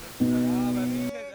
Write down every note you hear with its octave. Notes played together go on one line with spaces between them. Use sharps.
B2 B3 D#4